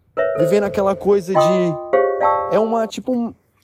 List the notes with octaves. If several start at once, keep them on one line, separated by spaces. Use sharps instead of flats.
A#4 B4 C#5 E5
A4 C5
F4 D#5 G5 C6 D6 D#6
G4 G#4 C5 C#5 F5
D5 F5 G5 A5 C#6 E6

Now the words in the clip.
Vivendo aquela coisa de é uma tipo um,